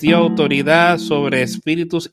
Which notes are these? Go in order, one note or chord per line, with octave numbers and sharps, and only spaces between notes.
F#3 A3 E4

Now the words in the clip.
dio autoridad sobre espíritus